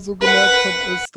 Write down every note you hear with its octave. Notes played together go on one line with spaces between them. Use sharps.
B4 F#5